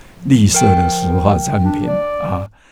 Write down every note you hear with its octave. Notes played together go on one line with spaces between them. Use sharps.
F3
A#4 G5
D4
D5